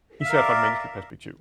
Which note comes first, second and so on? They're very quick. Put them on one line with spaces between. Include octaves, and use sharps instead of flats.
E5 F5 A#4 D5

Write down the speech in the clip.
Især fra et menneskeligt perspektiv.